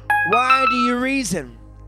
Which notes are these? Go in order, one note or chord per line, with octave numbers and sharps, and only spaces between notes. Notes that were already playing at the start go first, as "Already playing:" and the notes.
G#5
D#6
E6
E6